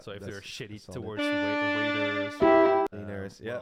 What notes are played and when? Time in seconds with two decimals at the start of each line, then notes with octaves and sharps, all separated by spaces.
1.18 D4
2.42 E4 G4